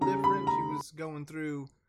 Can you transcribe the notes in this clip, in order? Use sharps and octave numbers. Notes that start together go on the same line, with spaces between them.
C#3 G3 A#5
B5
A#5